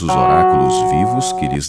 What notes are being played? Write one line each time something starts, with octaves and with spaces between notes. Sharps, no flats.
F#3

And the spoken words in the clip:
os oráculos vivos que lhes